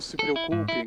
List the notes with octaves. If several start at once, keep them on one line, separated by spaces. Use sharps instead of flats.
A4
E4
G#2
E4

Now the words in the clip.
se preocupe em